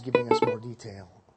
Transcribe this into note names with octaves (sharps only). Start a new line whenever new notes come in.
B4
A4
A4
B4